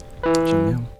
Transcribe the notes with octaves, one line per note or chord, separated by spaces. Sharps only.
E3 B4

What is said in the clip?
J'aime bien.